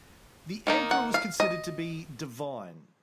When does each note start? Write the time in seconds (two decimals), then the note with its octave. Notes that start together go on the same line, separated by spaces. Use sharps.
0.67 D#3 A#3 D#4
0.91 F#5
1.14 F5
1.40 D#5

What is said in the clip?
the emperor was considered to be divine.